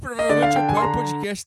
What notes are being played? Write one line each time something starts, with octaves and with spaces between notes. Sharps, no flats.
D#5
D3 D5
F5
D4 G5
G#5
C6
D3 A#5